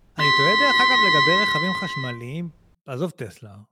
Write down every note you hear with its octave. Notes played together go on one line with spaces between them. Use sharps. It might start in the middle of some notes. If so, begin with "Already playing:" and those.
C6 B6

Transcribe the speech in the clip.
אני טועה דרך אגב לגבי רכבים חשמליים, עזוב טסלה,